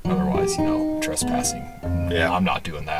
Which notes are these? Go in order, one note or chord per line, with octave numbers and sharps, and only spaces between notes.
F#3
G4
D#4
B3
F5
F2